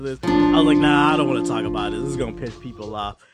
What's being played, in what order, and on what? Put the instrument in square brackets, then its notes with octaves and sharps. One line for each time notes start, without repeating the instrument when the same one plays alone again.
[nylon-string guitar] F3 D4